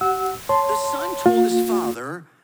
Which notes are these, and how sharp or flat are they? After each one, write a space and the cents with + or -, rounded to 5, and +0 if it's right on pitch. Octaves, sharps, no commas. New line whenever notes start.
G4 -40 F#5 +0 E6 -25
C#5 +0 A5 +0 C6 +0
A#3 -30 F4 +35